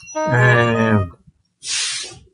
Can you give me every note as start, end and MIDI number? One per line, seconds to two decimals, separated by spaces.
0.15 0.34 63
0.38 0.53 56
0.54 0.67 74
0.74 1.03 75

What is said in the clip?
é,